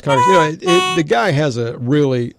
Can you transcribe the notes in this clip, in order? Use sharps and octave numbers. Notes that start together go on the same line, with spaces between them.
A#4
B4
F#4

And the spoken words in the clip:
Congress, you know, it, it, the guy has a really.